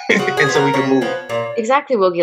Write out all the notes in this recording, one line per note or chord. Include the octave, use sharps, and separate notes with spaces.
F4
C#3 F#4
G#4
F3 B3
A#4
C#3 C#5
F3 B3
A#2